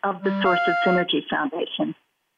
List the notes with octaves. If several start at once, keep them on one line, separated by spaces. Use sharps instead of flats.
G3
F5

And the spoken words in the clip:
of the Source of Synergy Foundation.